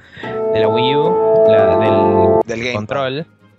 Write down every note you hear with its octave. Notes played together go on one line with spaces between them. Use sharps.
B2 A3 A4
A4
A2 E3 A3
A4
G4
F4
D3 F3 A3 G4